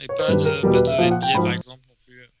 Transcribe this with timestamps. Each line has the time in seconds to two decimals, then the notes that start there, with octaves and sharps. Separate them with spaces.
0.09 C#5
0.19 C5
0.28 G2 D#3 G3 B4
0.45 A#4
0.63 E2 B2 G3 A#4
0.75 B4
0.87 E5
0.98 A#2 F3 F5
1.11 F#5
1.22 G5
1.34 G#2 B5
1.38 F3